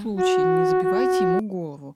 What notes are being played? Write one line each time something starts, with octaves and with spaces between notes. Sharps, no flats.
F#4
F#4